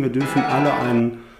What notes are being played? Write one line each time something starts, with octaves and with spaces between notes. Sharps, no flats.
C3 E3 G3 G#3 C4
A3 A#3 F#5
F2 A2 F#3 C4 G5 A5
A3 D4 E4
C5 D#5